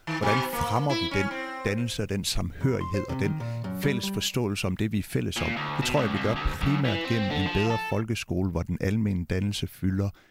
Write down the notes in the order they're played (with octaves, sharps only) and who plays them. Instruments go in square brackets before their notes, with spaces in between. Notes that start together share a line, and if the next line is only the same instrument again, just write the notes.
[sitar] D#3
B2
A#3
E4
C#4
C4
[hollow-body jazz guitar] F2
C6
C5
C3
D#3
A#2
F#2
G3
G3
[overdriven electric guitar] A#2
D2
B2
C#2
C2
D2
F#2
E3
C4
D3
F3
A4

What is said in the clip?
hvordan fremmer vi den dannelse og den samhørighed og den fælles forståelse om det, vi er fælles om. Det tror jeg, vi gør primært gennem en bedre folkeskole, hvor den almindelige dannelse fylder